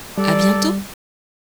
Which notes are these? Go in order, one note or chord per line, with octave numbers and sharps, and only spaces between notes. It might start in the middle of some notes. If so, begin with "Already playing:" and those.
G3 A4 D5